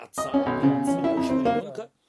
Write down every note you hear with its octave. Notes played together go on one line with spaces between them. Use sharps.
D#5
C#4
B1
C#3
C#4
E4
F2
C4
A#3